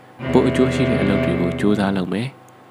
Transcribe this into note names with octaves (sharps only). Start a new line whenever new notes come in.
E2 C3